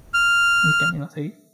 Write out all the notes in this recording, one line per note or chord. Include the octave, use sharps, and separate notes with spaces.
F6